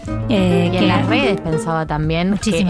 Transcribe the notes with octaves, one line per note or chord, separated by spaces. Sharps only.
A2 D#4
A3
A2 D#4
A2 G4
A2 F4
A2 D#4
C4 D4
A3 D#4
D#3 G4
C3
A3 A#4